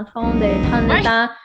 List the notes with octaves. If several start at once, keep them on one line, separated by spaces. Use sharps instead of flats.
E1 C2 F#3 D#4
G1 C#2 D#3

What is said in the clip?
le fond, de prendre le temps